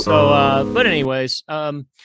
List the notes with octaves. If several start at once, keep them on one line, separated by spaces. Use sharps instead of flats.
G#2 B3